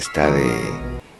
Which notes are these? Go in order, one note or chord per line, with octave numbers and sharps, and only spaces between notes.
C#6 E6 F6 B6 C7
D#3 F#3 G#3 A#5 D#6
C#6 D#6 F6 A#6 D7
B2 E3
A#1 B2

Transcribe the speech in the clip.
está de